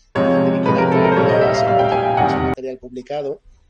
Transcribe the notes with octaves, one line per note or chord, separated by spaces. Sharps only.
C3 F3 G#3 C#5
C3 F3 G#3 B4
A#4
A4
A#4
C5
A#2 G3 C#5
D#5
E5
F5
A#2 G3 F5
G5
G#5
G5
E2 C3 D#3 G3 F#5